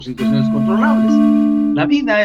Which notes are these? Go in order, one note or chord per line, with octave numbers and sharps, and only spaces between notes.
A3
D4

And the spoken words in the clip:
situaciones controlables. La vida